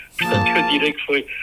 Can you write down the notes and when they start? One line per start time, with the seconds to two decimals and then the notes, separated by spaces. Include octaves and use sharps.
0.21 F3 A#3 G#4 A5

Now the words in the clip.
Portanto, eu direi que foi,